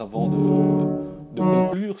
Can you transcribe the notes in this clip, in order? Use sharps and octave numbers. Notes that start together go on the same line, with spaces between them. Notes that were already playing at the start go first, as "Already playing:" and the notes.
D#2 D3 D#3 F#3
D#3 F#3